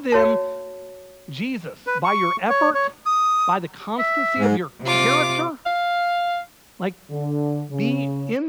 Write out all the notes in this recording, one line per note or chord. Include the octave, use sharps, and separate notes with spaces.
F#4 C#5 F5 A5
B4
C#6
C#5
C#5
D#6
E5
G#2
C3 F4 D6
F5
D3
C#3